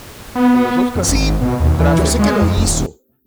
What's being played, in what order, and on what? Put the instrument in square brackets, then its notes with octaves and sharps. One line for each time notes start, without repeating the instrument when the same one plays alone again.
[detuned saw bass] B3
B3
F2
G#1
B2
D#2
E3
D2
G#3
F2
D#1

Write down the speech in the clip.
en los Oscars. Sí, tras Yo sé que lo hizo.